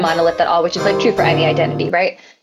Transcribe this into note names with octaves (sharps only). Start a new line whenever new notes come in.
D#4 C5 C#5 E5
C3 D#3 G3 E4 C5
A1 D2 A#2 A4 F#5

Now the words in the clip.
monolith at all, which is like true for any identity, right?